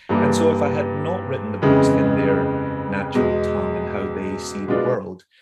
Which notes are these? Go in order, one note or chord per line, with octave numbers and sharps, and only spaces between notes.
G2 E3 G3 A#3
F2 C#3 E3 G#3
E2 B2 G#3
B2 G#3 B3 D4 F4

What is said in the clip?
And so, if I had not written the books in their natural tongue and how they see the world,